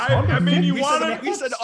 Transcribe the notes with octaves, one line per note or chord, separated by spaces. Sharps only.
B2
G#2
G2
C#3
F3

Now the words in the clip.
I- I mean, you 50 wanted- We said snaps?